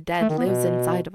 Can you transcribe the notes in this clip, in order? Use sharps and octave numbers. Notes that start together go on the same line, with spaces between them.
A3
D#3
B3
B2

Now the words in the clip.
dead lives inside of